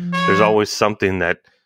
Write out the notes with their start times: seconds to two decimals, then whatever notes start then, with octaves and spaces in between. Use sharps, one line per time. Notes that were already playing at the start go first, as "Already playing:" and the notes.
Already playing: F3
0.13 C#5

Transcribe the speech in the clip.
There's always something that